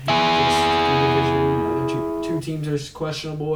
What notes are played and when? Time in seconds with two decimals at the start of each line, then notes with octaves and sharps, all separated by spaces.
0.08 E4 G#4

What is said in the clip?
He just the division, the other two two teams are questionable.